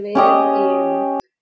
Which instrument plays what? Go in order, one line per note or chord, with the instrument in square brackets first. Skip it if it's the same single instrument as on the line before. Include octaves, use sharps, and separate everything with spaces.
[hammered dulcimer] C#4 G4 D#5